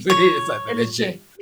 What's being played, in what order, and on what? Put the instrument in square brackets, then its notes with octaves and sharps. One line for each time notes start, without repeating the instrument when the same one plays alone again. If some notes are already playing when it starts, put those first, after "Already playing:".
[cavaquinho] C#5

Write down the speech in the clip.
Sí, exacto, LG. LG.